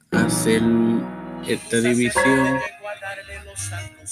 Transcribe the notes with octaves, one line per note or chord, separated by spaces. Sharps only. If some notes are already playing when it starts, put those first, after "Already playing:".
B1 E3 F#3
C5 C#5 A#5 C#6 G#6 B6